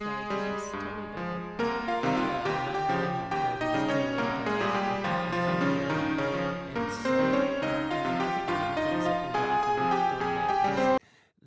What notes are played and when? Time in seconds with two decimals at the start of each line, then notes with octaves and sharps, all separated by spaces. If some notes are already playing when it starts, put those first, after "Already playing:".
Already playing: G#3 G#4
0.30 G3
0.73 G2
1.17 F3
1.59 C2 A#3 A#4
1.88 F4 F5
2.03 C3 D#3 G3
2.17 F4 F5
2.45 D#2 G4 G5
2.74 G4 G5
2.89 C#3 F3
3.31 D#2 G4 G5
3.61 D#4 D#5
3.74 C#3 G3
3.88 C#4 C#5
4.18 C2 A#3 A#4
4.46 G#3 G#4
4.60 A#2 G3
4.75 G3 G4
5.04 D#2 F3 F4
5.32 F3 F4
5.47 D#3 G3
5.61 C#3 C#4
5.89 G2 D#3 D#4
6.18 C#3 C#4
6.34 F3
6.75 G2 A#3 A#4
7.05 C4 C5
7.19 D#3 G3
7.33 C#4 C#5
7.62 C#2 D#4 D#5
7.91 F4 F5
8.05 C3 F3
8.20 G4 G5
8.48 G2 F4 F5
8.77 D#4 D#5
8.91 F3
9.05 F4 F5
9.34 C2 G#4 G#5
9.63 G#4 G#5
9.77 C3 F3
9.91 G4 G5
10.20 F2 G#4 G#5
10.49 G4 G5
10.64 C#3 G3
10.77 C4 C5